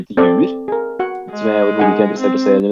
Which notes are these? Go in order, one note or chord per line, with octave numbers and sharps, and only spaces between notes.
C4 A4 D5
G#4 A#4
F#4 F#5
G#3
D#4 G#4 F#5
C4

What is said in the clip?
intervjuer. Som jeg overhodet ikke er interessert i å se under